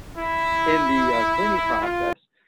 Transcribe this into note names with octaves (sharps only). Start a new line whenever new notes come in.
E4
F4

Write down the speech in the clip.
in the uh, cleaning process